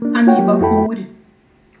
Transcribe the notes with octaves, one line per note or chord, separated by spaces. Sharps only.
A#3 D4
F4 F#4 C#5 F#5 G5
F#3 A#3 G4
F2 E4 F#4 A4 G5 B5